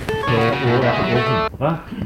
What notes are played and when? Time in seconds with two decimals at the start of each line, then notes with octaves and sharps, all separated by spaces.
0.08 A4
0.23 C#5
0.28 D3
0.37 C#3 F#4
0.52 C#3 F#4
0.67 A2 A4
0.82 A2 E5
0.93 G#3
0.96 F#4
1.04 F#3
1.12 A3 A4
1.26 D4